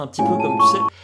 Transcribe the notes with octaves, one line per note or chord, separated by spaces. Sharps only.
A2 G#3 C#4 F4 G#5
A5
C#6